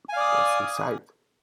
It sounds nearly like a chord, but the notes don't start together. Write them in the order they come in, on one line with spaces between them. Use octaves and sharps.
G#5 F5 D5 D#6